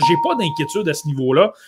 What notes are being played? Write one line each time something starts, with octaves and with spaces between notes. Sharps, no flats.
A#5